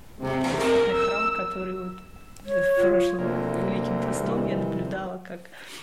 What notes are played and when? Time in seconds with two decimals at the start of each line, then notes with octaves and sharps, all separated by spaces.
0.20 C3
0.54 A#4
0.94 E6
2.46 C#5
2.77 F4
3.19 D2 C3 A#3
4.16 C3 D#3 E3 G3